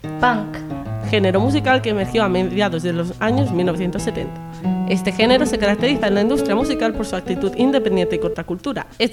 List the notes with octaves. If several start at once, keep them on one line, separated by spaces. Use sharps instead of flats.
D#3
C#3
A2
G#2
A2
G#2
A2
B2
G#2
A2
B2
C#3
D#3
E3
F#3
A3
G#3
B3
A3
G#3
E3
A3
B3
A3
D#4
C#4
D#4
C#4
B3
C#4
B3
A3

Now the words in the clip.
Punk. género musical que emergió a mediados de los años 1970. Este género se caracteriza en la industria musical por su actitud independiente y contracultura, es